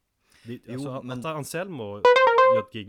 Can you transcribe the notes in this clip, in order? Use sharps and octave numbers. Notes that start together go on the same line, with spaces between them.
B4
C5
A#4
C5